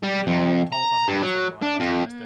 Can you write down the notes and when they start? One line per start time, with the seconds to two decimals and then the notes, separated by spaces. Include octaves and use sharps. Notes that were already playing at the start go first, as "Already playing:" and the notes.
0.03 G3
0.27 F2
0.72 A#5
1.08 G2
1.22 F#3
1.62 D4
1.80 F2